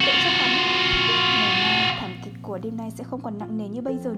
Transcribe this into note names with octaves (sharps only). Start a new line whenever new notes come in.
F4 F#4